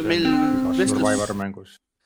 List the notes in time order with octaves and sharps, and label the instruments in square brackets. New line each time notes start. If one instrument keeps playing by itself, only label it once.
[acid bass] C4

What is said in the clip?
meil vestlus,